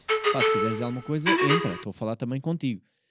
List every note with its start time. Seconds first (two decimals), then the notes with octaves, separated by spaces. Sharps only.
0.09 A4
0.24 G#4
0.40 A4
1.26 E4
1.38 F#4
1.48 G#4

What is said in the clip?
pá, se quiseres dizer alguma coisa, entra, estou a falar também contigo.